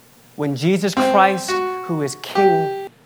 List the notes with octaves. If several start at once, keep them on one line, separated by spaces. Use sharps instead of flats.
C4
F#4
G4